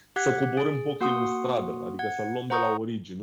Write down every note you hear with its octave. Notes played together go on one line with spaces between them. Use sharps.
G4 F#5 F#6 G#6 B6
G#4
A#3 F#4 F#5 C6 D#6
F#5 G#6
C5 F#5 A#5 C#6 D#6 G6